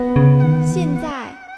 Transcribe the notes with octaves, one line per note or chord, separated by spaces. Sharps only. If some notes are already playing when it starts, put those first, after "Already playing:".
Already playing: B3
C#3
D#3
E3